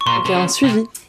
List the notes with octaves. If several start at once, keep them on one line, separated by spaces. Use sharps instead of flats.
C#6
A#2 C6
C3
C#3
C3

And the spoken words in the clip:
Donc il y a un suivi